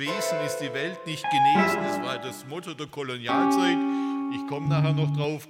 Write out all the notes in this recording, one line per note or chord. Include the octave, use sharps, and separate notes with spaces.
F4 A4 B4 C5 E5 F#5
G#5
G3 F4 G#4 E5
D4
C#4 G4
D3